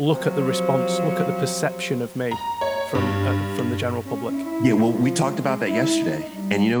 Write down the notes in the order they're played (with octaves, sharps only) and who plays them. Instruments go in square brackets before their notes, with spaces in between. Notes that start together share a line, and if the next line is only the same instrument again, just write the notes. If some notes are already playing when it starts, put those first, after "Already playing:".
[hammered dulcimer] C3 [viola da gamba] F3 F#3
[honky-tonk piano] A#5
C#5
G2
[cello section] C#4
E4
F3
G#3
E4
D#4
G3